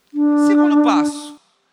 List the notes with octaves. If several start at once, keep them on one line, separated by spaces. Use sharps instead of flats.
D4